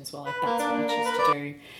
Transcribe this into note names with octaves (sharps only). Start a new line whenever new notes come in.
B4
A#3
D4
A#3
A#4
B4
D5